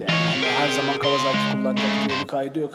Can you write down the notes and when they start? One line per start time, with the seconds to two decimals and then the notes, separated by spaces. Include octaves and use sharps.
0.09 E3 F4 C#5 D#5
0.42 C4 G4 G#4 A#4
1.03 C#3 C6
1.34 G#3
1.77 C#3 A3
2.09 G2 C5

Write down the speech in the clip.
Yani hani her zaman Kawasaki kullanacak diye bir kaydı yok.